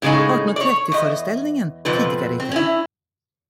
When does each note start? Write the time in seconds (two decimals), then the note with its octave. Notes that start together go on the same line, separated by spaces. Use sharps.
0.02 A2 C#3 G#3 D#4 G#4
0.56 C#5 D5
0.92 E2 D#5
1.85 F2 B2 F3 C4 B4
2.40 C4
2.52 C#4 E4